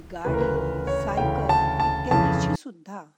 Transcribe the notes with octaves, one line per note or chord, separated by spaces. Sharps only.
D2 C#3 E3 B4
A#4
B4
B4
C#5
D2 C#3 E3 G5
A5
A5
F2 C#3 E3 A5